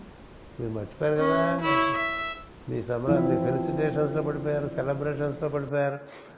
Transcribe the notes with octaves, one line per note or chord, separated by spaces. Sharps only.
C#4
E4 C#5
E5
E3 F3 C4 E4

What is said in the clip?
మీరు మర్చిపోయారు కదా? మీ సంబరా మీ ఫెలిసిటేషన్స్లో పడిపోయారు సెలబ్రేషన్స్లో పడిపోయారు.